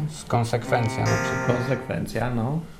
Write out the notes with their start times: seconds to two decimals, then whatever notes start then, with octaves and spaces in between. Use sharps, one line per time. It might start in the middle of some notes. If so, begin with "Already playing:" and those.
0.64 C3
1.06 F3 A#3